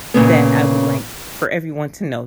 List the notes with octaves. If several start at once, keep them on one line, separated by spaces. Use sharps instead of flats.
A#2 C#3 B3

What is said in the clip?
that I would like for everyone to know.